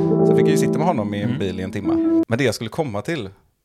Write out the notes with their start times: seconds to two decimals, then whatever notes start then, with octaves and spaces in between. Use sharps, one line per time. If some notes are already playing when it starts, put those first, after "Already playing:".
Already playing: E3 G3
0.10 A3
0.19 G3
0.27 A3
1.85 E4
2.04 E4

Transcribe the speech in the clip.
Så fick jag ju sitta med honom i en Mm. bil i en timme. Men det jag skulle komma till,